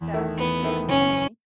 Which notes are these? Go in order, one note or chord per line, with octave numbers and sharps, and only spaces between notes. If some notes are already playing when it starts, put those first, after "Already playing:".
Already playing: E2
D#3 A3 E4
E2 B3
D#3 A3 E4
F#1 C#4